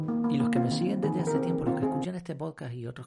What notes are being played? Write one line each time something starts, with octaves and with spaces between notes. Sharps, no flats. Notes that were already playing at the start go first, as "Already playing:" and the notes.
Already playing: D#3
A#3
A#3
A#3
C4 F4
D#3
C4
D#3 G#4
D#3
A#4
C4
D#3
C4 F4
C4 G#4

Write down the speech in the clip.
Y los que me siguen desde hace tiempo, los que escuchan este podcast y otros